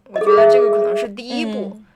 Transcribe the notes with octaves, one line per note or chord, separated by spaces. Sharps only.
D#5
A4
G#4
A#4
E5